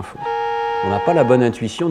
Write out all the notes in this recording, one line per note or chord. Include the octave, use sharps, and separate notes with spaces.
A#4 G#5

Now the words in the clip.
font. On n'a pas la bonne intuition